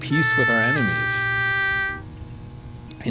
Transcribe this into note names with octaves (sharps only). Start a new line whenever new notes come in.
A4
G4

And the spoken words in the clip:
peace with our enemies. You